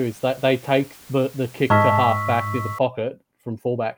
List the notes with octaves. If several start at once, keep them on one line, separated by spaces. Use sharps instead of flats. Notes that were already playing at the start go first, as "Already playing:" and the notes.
G#2 D#5 A5 C#6 E6 F6 G#6 B6